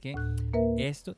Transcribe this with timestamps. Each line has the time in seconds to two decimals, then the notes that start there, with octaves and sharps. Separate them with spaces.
0.14 D2 A2 F#6
0.53 A#3 A#4 B4 E5